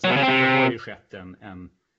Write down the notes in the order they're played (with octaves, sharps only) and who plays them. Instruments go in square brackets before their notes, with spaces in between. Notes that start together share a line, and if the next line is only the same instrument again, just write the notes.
[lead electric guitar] F#3
B2
C#3
C4
C3